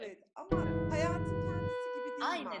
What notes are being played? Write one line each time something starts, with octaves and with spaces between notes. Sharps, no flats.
F#1 G#2 E3 B4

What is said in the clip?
Evet ama evet. hayatın kendisi gibi değil aynen.